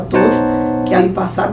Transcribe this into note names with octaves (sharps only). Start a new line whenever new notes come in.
B3 D#4 C5 C#5 F#5 A5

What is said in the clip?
todos que ali passaram